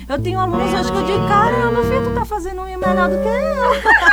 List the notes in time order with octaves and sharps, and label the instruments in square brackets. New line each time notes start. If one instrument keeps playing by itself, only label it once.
[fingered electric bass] A2
[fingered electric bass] D2 A#3 [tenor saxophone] F#3
[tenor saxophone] F#3
[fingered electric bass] A#2 D#3 A3
[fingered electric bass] B2 [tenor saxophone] A#3
[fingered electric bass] B1 G2 E3
[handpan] G3 D5 [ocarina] C#5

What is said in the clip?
Eu tenho alunos hoje que eu digo, caramba, filha, tu tá fazendo unha melhor do que eu.